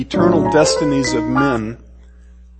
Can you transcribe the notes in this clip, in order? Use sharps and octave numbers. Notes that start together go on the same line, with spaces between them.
A2 F#3 D4
G#5 A#5
A4 C5
B4
D#4 B6
G#5 D6 F6